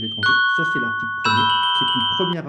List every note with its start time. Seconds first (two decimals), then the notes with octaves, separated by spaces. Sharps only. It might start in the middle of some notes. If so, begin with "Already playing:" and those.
Already playing: G7
0.23 C#6 F#6
1.25 B5 E6 G6 E7
1.37 G7
1.50 F#7
1.63 G7
1.75 G7
1.88 F#7
2.01 G7